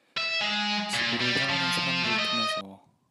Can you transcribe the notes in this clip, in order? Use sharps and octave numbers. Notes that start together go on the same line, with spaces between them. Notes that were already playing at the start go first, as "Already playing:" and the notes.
E5
G#3
A#2
G3
F3
A3
D#5